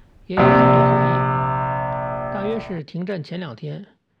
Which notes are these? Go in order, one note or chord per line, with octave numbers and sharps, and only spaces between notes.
A#1 C3